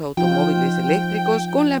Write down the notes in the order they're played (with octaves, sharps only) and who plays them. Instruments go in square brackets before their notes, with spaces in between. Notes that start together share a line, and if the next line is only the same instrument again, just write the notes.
[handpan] F3 D#4 F4 [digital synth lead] G5